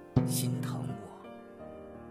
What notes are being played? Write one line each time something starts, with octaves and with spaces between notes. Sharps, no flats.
B2 D3 E3 F3